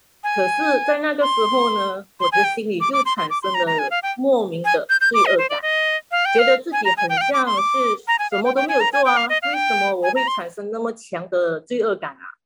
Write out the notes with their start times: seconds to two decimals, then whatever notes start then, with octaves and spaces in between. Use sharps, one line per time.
0.24 G#5
1.22 C6
2.20 C6
2.32 G#5
2.44 G5
2.81 D6
2.93 D6
3.06 C6
3.18 C6
3.30 D6
3.43 C6
3.54 A#5
3.67 A#5
3.79 G#5
3.91 F5
4.03 G5
4.65 G#5
4.90 G6
5.01 G6
5.14 D6
5.26 D#5
5.38 C5
5.50 D5
5.62 D#5
6.11 F5
6.25 G5
6.39 F5
6.72 G#5
6.85 A#5
6.97 G#5
7.09 G5
7.17 F5
7.21 G5
7.34 D6
7.46 C6
7.58 D6
8.08 A#5
8.19 G#5
8.31 F5
8.44 G5
8.56 G5
8.69 G#5
8.80 A#5
8.93 G#5
9.05 G5
9.17 F5
9.29 D#5
9.42 F5
9.54 G5
10.03 G#5
10.16 A#5
10.28 C6